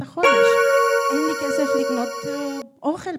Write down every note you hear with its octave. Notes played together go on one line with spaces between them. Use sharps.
A#4 C#5 C#6 F6 F#6